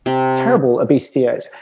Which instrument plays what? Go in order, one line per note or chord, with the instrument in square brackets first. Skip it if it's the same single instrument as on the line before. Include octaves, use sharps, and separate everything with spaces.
[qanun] C3